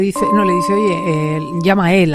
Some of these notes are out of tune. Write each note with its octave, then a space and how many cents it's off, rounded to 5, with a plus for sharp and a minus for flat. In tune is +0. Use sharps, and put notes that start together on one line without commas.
D4 +0 D5 -30 C6 +0